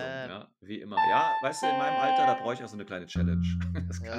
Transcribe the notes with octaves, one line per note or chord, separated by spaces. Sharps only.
A5
C4
F2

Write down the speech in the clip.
ähm. ja, wie immer. Ja, weißt du, in meinem Alter, da brauche ich auch so eine kleine Challenge. Das kann